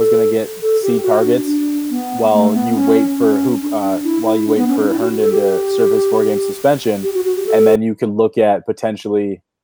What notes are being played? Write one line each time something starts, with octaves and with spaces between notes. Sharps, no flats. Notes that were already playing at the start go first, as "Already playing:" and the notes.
Already playing: A4
A4
G4
F#4
D4
D4
B3
A3
B3
C#4
C#4
D4
D4
E4
E4
D4
B3
C#4
D4
E4
F#4
A4
G4
G4
F#4
F#4
G4
A4